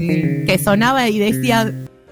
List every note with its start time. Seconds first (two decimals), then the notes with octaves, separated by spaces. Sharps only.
0.09 D#3
0.23 C#3
1.31 C3